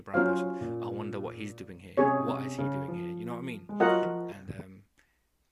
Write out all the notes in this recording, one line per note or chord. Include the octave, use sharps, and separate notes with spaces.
F#3 C#4 F4 C5 F5
A#2
C3 C#4 G#4 C#5
C3
C#3
F3
G#3
F#3 F4 A#4 D#5 F#5
F3